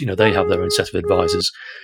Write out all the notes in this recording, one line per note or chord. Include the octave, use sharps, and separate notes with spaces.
A4
G#4
G#4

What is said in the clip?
You know, they have their own set of advisors.